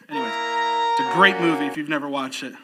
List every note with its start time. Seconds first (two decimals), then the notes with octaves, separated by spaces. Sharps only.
0.14 A#3 E4 A#4 A#5
1.03 A#3 C#4 F#4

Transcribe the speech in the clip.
Anyways, it's a great movie if you've never watched it.